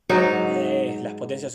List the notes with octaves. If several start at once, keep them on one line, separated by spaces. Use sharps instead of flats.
G#2 F#3 D#4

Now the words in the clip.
eh, las potencias